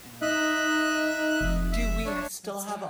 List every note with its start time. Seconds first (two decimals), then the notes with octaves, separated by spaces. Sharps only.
0.22 D#4 D#5 E5 F#6
1.41 F1
1.72 E5
2.06 D4 C#5